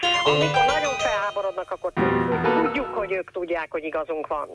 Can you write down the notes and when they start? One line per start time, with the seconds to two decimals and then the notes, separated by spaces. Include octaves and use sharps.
0.03 F4
0.14 C6
0.26 D3
0.41 B4
0.54 G5
0.69 B4
0.85 D#6
0.99 D#5
1.97 F2 B2 G3
2.32 E2
2.44 A#3 F#4 A4 B4
2.66 E6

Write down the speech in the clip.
Amikor nagyon felháborodnak, akkor tud, tud, tudjuk, hogy ők tudják, hogy igazunk van.